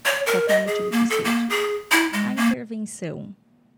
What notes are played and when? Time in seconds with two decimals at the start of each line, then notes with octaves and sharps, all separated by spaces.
0.05 C#5
0.26 A#4
0.48 D#5
0.67 G#4
0.92 A#3
1.10 A4
1.24 A#3
1.50 G#4
1.91 E4
2.13 G#3
2.37 A#3